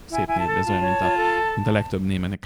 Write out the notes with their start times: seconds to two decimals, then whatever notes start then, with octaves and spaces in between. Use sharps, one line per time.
0.08 E4
0.14 G#5
0.26 E4 G#5
0.39 A5
0.45 A4
0.63 F4
0.80 C#5
0.99 F4
1.17 A4